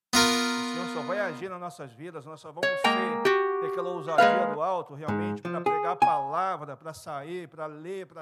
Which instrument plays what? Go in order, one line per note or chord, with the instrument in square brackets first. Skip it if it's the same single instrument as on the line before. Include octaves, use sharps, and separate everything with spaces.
[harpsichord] B3 F4 A#4
[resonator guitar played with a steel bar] C#5
G#3 A#3 G5 A#5
F#4 G4
G#3 A#3 B4 F5
[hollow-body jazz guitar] G#2
F3
G#4
G#5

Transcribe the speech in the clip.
O Senhor só vai agir nas nossas vidas, nós só vamos ser, ter aquela ousadia do alto realmente para pregar a palavra, para sair, para ler, para